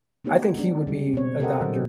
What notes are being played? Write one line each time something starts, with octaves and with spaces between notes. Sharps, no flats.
A3 B3 D#4 G4 C#5
G#3 D4
C#3 G3
B2 C4 C#5
G4 A4 A#4 C5 D#5 F#5
A#2 D3 F#3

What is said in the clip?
I think he would be a doctor.